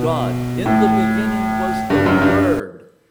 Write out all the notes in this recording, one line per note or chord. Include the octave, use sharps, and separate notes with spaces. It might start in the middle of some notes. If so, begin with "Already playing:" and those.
Already playing: B2
A2
G2
F#2
G2